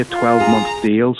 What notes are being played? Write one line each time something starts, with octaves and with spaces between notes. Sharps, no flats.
F4 F5
G#4 A#5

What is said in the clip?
a 12 month deal.